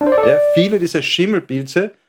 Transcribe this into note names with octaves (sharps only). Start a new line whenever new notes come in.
D4
C5
D5
A4
D5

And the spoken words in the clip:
Ja, viele dieser Schimmelpilze